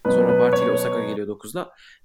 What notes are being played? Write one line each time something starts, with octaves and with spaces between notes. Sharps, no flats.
B2 F#3 B3 B4
B4
C#5